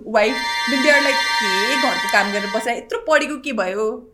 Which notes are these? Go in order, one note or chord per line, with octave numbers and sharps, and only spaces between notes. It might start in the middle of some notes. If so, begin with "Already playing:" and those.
A#5 D6 G6 A6 B6 C7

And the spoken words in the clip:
wife, then they are like के घरको काम गरेर बसा यत्रो पढेको के भयो?